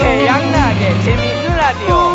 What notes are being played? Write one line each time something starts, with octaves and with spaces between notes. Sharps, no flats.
G#2 C#4
F3 G3
D5